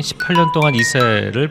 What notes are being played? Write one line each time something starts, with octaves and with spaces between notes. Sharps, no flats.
F#6
B5
D7
A#6
E6